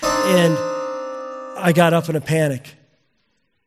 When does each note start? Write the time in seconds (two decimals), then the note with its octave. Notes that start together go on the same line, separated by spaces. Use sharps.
0.03 C4 D4 D#4